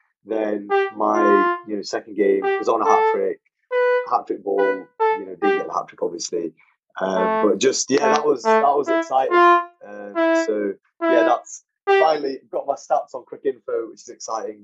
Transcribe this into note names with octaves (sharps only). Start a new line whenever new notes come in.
G4
F4
G4
A4
B4
B4
A4
G4
A3
A3
A3
E4
F4
E4
E4
G4